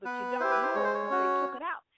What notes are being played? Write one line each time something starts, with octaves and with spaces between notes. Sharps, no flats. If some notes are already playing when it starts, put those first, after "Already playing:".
B3 B4
E4 G4 C5
B4
C5
G#3 C#5
C5
C#5
C#4 F#4